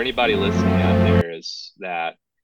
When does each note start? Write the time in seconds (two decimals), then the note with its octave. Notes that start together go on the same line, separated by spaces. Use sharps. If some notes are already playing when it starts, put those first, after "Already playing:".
0.17 F#2 F3 A3 C4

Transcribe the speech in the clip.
anybody listening out there, is that